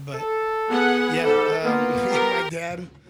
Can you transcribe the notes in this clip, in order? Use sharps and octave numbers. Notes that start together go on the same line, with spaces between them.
A4
B3 G#4 F#5
G#2 G3 A4
A#3 B3 F4
G4 A#4